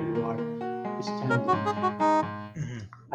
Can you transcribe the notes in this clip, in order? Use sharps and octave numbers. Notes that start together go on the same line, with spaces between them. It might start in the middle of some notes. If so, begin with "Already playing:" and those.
Already playing: F#2 D#3
A#3
A#3
F#4
G#3
G#3
C#4 A#4
F#4
G#2
G#4
G#3
F#4
G#3 D#4
G#2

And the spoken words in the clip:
you are standing mm-hmm.